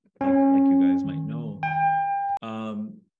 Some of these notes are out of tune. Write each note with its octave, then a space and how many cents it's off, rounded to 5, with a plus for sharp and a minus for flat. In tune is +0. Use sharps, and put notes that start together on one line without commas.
C#4 -20
D#3 +5
G5 +30